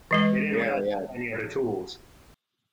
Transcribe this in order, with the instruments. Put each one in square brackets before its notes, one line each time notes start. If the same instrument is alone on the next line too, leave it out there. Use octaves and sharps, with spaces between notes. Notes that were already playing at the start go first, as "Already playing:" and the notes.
[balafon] E3 G#3 B4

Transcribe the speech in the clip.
They didn't yeah, really yeah. have any other tools.